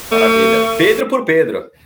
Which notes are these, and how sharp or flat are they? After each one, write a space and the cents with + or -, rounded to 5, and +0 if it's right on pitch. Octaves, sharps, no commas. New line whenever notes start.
A3 +45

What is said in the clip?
Maravilha. Pedro por Pedro.